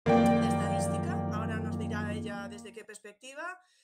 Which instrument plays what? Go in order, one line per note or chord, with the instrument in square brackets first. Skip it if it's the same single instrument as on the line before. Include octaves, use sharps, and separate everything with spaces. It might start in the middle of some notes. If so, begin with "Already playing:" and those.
[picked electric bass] F#2 D#3 F3 [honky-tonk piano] A#3 D5 G5